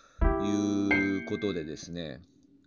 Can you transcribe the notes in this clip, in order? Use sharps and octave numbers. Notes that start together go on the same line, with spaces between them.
A#3 E4 G4
G6 C7 C#7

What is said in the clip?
いうことでですね、